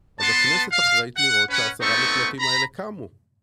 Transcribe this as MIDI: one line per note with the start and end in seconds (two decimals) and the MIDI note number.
0.20 0.62 59
0.20 0.62 81
0.20 0.62 84
0.71 0.98 77
1.16 1.42 78
1.50 1.69 61
1.50 1.69 71
1.50 1.69 78
1.81 2.29 57
1.81 2.29 59
1.81 2.29 60
1.81 2.29 63
1.81 2.29 69
1.81 2.29 85
2.38 2.61 82
2.38 2.61 83